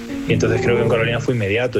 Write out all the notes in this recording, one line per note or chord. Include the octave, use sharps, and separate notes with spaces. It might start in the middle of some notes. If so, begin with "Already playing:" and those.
Already playing: A#3
C#4
E2
B2 F#4
G4
G#3 F#4
A4
D3 A#4
D3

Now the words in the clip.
Y entonces creo que en Carolina fue inmediato.